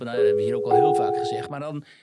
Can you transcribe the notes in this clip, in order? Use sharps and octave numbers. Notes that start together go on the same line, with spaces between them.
G#4 B4
F4 G#4 A4 F#5 G5